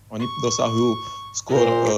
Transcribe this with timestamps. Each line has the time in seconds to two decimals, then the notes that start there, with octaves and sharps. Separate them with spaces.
0.19 C#6
1.48 A#2 A#4 C5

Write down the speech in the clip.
Oni dosahujú skôr uh,